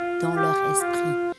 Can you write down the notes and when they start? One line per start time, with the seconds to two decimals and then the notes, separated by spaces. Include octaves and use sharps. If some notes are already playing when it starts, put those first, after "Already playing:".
Already playing: F4
0.35 G4
0.80 F4